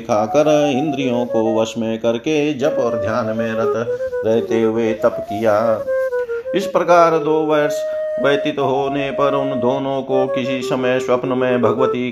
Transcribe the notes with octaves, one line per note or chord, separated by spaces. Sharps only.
F#5
F#5
F5
G5
F#5
F5
B4
C5
C#5
D#5
C#5
D5
D#5
E5
D5
C#5
G#4
B4
C5
B4
G4
F#4
A4
A#4
C5
D#5
E5
F5
D#5
C#5
C#5
C5
B4
A#4
C5
C#5
C5
B4
A#4
A4
D#5
F5
F#5
F5
E5
D#5
D5
C#5
C#5
G4
G4
G4
F#4
F#4
G4
G4
G#4
A4